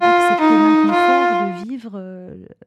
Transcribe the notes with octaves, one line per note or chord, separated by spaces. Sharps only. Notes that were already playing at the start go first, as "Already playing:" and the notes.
Already playing: F4
D#4
F4